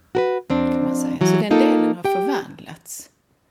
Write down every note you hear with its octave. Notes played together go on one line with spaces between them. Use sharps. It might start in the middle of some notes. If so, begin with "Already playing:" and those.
F#4 A#4 B4
F2 C4 D4
E3 F#3
A#3 D#4 F4 A4
G4 G5